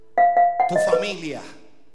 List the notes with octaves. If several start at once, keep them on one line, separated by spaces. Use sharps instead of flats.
F5
F5
F#5
D#5
B4